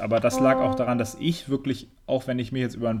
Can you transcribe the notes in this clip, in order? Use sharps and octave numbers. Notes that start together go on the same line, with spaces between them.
C4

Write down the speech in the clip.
Aber das lag auch daran, dass ich wirklich, auch wenn ich mich jetzt über ein